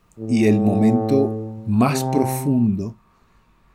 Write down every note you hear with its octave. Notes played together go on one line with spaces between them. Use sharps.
A2
C3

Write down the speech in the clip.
y el momento más profundo